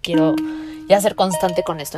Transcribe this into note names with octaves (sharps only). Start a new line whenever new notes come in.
D#4
D#5 A#5